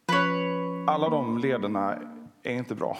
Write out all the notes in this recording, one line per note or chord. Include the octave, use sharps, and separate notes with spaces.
F3 C#4 B4 C#5
A#3 B5